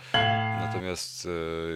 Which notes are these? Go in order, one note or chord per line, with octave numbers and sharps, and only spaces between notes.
A2 F5 G#6 F#7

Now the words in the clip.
Natomiast,